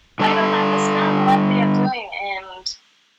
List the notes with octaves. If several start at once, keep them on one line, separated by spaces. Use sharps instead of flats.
D3 G3 A4 A5